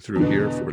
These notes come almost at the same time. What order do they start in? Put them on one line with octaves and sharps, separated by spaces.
E2 D3 B2